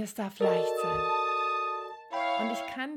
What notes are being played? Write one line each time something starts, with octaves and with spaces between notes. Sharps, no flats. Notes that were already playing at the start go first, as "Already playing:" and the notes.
F#4 A4 A#4 D5 D#5 A5
D#6
E4 C#5 F5 G5 B5